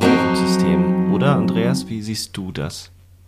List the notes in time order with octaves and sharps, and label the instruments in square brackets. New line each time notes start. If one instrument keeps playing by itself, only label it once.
[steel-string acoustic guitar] F2 F#3 B3 C4 D#4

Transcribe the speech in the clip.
Hollywood-System. Oder, Andreas, wie siehst du das?